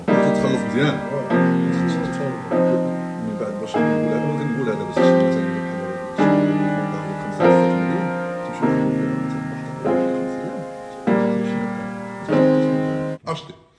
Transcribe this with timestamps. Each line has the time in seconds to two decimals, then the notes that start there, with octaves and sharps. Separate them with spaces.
0.08 G3 A#3 D#4 G4
1.30 C3 F3 A#3
2.51 F3 C4 D#4
3.74 D#3 A#3 D#4 G#4
4.96 F3 C4 G4
6.18 D#3 G3 D4 G#4
7.40 F3 C4 F4 A#4
8.62 C3 D#3 A#3
9.85 G#3 C4 F4 G#4
11.07 A#2 G3 A#3
12.28 D#3 G#3 C4